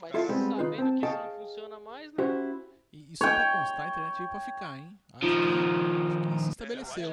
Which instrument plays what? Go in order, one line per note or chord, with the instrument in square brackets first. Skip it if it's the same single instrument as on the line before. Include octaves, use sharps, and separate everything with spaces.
[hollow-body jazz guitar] E4 F4 A4 E5
G3 G#3 B3 C4
D#3 D#4 F4 B4
C4 A5
G#4 C#5 D#5 F5 G5 A5
C#4 E4 F#4 G4 C5
[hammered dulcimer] C#5 G5
[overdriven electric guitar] D#3 F3